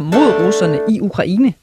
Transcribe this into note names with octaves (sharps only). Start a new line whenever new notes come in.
A3 D4 A4